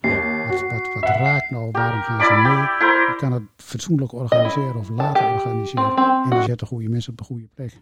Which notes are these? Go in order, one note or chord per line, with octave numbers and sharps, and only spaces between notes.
D#2 C7
F#4
E5 F#5
C7
G4 A#4
E4 D5 B5 D6
G4
E4 A#4 C5
D#5
E4
A5
G4
C4
C4
F#4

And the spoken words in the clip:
ja, Wat, wat, wat raakt nou? Waarom gaan ze mee? Die kan het fatsoenlijk organiseren of laten organiseren. En die zetten goede mensen op de goede plek.